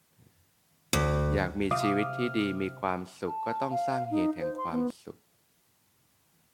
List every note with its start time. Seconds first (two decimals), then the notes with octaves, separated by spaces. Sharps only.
0.93 D2
1.71 C3 F5 D6 D#6 F6
3.27 A5
3.71 F5
4.11 D#4
4.40 C5
4.58 C6
4.72 B3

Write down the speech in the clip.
อยากมีชีวิตที่ดีมีความสุขก็ต้องสร้างเหตุแห่งความสุข